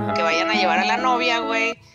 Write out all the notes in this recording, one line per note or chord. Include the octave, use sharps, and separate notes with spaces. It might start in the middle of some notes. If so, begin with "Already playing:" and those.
Already playing: G#3
G#4 E5
E4
G#3 F#5
G#3
E4 E5
E4
C#4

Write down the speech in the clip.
que vayan a llevar a la novia, güey,